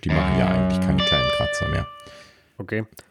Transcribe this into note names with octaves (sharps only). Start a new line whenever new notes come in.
F#2
D5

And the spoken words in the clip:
Die machen ja eigentlich keine kleinen Kratzer mehr. Okay.